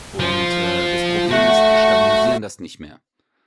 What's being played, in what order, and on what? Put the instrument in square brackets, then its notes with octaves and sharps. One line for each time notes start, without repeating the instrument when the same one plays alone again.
[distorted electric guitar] F3 F4
[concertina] A3 [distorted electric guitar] F#4 F#5